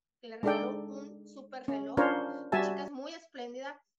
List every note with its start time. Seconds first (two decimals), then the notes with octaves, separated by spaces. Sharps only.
0.43 G#3 D4 D#4 A4 D5 G5
1.68 C#4
1.97 C#4 D4 F4 A#4 C5 C#5
2.52 G3 F#4 G4 E5 G#5 A5